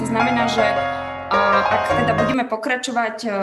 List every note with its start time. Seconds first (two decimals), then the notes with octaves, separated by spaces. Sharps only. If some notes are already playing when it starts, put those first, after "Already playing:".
Already playing: F1 F2 C3 A#5
0.20 F5 G#5
0.39 D#5 F#5
0.58 C#5 F5
0.76 C#5 F5
1.34 A#4 C#5
1.52 C5 D#5
1.65 G#5
1.71 D#5 F#5
1.90 G#1 F#2 D#3 C#5 F5
2.18 C5 D#5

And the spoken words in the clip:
To znamená, že ak teda budeme pokračovať